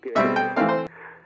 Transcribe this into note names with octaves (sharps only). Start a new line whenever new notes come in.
B2 G3 C4 E5
G5
E3 A3 C4 F5
C5